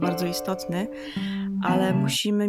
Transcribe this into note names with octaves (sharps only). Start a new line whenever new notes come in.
D4 A4 C5 D5 F#5
G3
E3 B3 C4 E5 G#5 A5
C#3 A#3 E5 A5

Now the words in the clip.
bardzo istotny, ale musimy